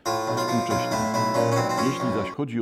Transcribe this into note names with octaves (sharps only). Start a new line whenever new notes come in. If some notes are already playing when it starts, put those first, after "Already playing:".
A2 F4
B1
F4
F3
B1 F4
A2 E4
B1 E4
A#2 C#4
C#4
B1 C4
C4
F3 C#4
B1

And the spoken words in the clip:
współcześnie. Jeśli zaś chodzi